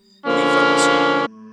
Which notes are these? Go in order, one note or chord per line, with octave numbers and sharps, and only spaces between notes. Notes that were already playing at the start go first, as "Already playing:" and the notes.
D3 F3 A#3 C#4